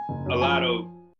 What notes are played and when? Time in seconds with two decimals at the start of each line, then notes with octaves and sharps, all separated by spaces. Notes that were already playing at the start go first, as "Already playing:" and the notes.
Already playing: G#5
0.09 F#1
0.26 F#2
0.41 F3 G#5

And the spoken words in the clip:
a lot of